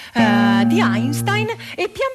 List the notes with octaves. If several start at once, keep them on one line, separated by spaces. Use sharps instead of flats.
A#2 A#3 C#5 G5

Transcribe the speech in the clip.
eh, di Einstein e pian